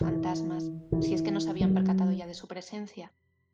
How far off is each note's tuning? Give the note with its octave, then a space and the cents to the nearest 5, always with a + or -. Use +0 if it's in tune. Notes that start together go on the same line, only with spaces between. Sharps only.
E3 -30
E3 -30
F#3 +40